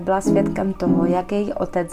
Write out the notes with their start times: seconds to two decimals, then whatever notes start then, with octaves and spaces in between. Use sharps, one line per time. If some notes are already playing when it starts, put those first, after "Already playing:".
0.25 E3 G#3 C#4 E4
0.86 C3 F#3 C#4 E4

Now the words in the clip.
byla svědkem toho, jak její otec